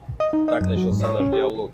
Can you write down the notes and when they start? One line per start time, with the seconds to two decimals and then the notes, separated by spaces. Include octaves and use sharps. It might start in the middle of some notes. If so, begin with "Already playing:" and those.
0.20 D#5
0.33 D#4
0.48 D#5
0.61 F#2
0.76 F#3
0.91 G#2
1.04 C#5
1.20 C#4
1.32 G4